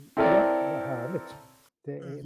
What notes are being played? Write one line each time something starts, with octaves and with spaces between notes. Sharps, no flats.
C4 E4 A4 A#4 C#5 D5